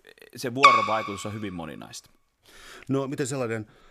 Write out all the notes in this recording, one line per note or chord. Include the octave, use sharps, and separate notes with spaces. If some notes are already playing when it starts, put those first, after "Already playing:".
C#6 C#7 D#7